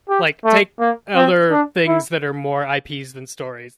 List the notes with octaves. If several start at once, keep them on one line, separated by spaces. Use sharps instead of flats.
G4
A3
A#3
C4
D4
E4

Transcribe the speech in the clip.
like, take other things that are more IPs than stories.